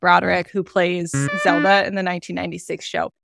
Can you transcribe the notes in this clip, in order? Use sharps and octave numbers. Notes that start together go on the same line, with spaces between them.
C#3
D5
D4
D5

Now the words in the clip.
Broderick, who plays Zelda in the 1996 show.